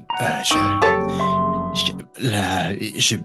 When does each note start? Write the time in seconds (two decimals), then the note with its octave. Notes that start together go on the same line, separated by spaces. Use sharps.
0.10 F#5 A#5
0.51 A1 G2 D#4 G5 C#6 E6
0.82 F#1 F2 G4 A4 C#5
1.20 E5 C6